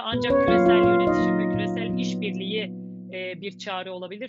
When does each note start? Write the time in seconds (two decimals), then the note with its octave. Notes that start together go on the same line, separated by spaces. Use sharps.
0.12 A#2 B3 B4
0.30 C#4 C#5
0.48 F#3 A#3 F4 F5
0.66 F4 F5
0.83 A#2 F4 F5
1.07 D#4 D#5
1.19 F#3 A#3
1.54 A#2
1.89 F#3 B3